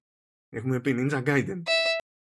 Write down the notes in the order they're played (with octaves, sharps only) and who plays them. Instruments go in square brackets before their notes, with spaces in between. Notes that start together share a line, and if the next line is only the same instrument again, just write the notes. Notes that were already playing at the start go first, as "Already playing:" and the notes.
[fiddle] E5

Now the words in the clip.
Έχουμε πει Ninja Gaiden.